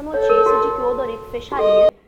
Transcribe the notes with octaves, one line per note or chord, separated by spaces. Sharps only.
A4 C#5
A#4
F#4
F#4
A4 D#5